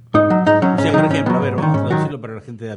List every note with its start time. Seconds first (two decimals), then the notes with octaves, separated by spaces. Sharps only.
0.14 G#2 D#4
0.30 F#3
0.46 G#2 D#4
0.62 F#3 C#4
0.78 G#2 C#4
0.94 D#3 F#3 D#4
1.10 G#2 C#4
1.26 D#3 B3
1.30 F#3
1.42 G#2
1.58 F#3
1.62 D#3
1.74 G#2 C#4
1.90 D#3 F#3 F#4